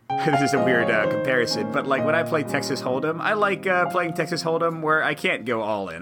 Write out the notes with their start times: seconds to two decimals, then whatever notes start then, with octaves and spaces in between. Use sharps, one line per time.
0.10 C#3 G5
0.33 F5
0.57 F3 G#3 C4 D#5
0.80 C#5
1.03 D#3 C5
1.51 A#3 C#4
1.98 A#2 D#5
2.45 G3 C#4
2.92 D#3
3.39 G3 C4
3.86 F3 F5
4.33 C4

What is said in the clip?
this is a weird uh, comparison, but like when I play Texas Hold'em, I like uh, playing Texas Hold'em where I can't go all in.